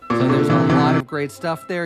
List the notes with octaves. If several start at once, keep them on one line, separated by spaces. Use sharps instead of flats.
A#2
C3
A#2 D3
D3
C3 E3
C3 E3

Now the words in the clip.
So there's a lot of great stuff there.